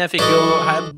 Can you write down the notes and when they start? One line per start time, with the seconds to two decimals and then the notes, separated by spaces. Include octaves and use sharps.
0.19 E3 F#3 D4 A4 B4 D#5 C#6